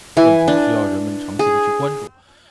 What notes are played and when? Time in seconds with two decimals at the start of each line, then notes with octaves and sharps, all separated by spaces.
0.17 E3 G#5
0.48 D4
1.39 G#4